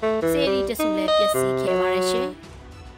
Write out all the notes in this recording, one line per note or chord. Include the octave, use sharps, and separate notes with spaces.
A3
E3
G3
D#4
D#5
C3
F#3